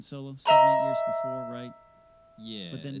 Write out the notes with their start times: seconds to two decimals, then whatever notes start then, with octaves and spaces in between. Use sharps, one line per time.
0.45 D#5 E5 A#5 B5